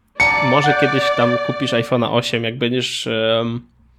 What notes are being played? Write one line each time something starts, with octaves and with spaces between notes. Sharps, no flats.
D5 A5 A#5 C#7
F#5 F#6 G6